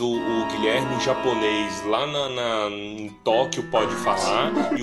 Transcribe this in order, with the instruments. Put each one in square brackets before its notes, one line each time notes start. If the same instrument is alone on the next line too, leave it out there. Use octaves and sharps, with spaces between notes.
[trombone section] C#2 A3 [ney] C#4 [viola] E4 D#5 [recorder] A#5
[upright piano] E3 A6
G1 F#2 A#2 C#5 D#6
F#5 G#5 A#5 A#6
F3 C4 F5 C6
A#2 G3 G#3
A4 D5 E5 F5